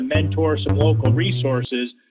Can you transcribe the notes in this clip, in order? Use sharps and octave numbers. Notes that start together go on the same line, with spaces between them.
G2
G2
A2
A2
B2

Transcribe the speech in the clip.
mentor some local resources,